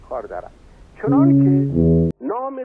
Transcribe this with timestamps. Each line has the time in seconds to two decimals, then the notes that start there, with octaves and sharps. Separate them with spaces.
1.07 C#3
1.72 E2